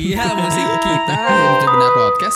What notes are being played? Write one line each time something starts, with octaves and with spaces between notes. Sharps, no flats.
E4 A#5
G2 C5 G5
B4 B5 D#6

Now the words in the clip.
iya musik kita belum tentu benar podcast